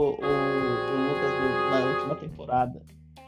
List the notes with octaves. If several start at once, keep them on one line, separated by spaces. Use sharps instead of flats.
G3 C4 F#4 G#4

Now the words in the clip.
o, o Lucas na última temporada,